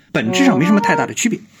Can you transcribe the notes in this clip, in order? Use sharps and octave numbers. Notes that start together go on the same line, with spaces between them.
F#3
D4
A#4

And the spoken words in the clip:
本质上没什么太大的区别，